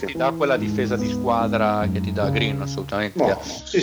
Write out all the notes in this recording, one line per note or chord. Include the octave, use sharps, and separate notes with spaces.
E3
G#2
B3
G#2
F#2
C#3